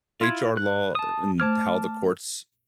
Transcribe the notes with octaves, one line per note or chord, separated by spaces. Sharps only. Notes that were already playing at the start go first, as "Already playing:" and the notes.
E4 F4 C6 G#6
F#6
A5 D#6
A3 C5 A5 D6 F6 G#6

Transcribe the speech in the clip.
HR law and how the courts